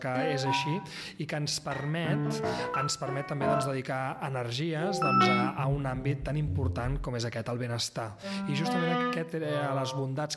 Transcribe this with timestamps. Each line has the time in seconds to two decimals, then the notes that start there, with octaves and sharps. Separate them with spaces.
0.15 C4
0.46 C#3
1.71 A#6
2.05 D3
2.26 A3
2.43 B1
2.59 B4
2.74 E6
3.07 F#4
3.41 F1
3.53 E6
4.79 F#4 C5 G5
5.02 G3 D#4 E6
5.20 F#4
5.58 C#3
5.72 G1
5.95 C3
6.21 G1
6.47 F#2
6.62 F2
6.84 F1
8.21 G3
8.64 B3
9.40 C3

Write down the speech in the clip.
que és així i que ens permet, ens permet també doncs, dedicar energies doncs, a, a un àmbit tan important com és aquest, el benestar. I justament aquest era les bondats